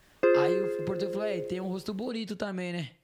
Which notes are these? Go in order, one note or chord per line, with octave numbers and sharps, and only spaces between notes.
F4 G#4 C5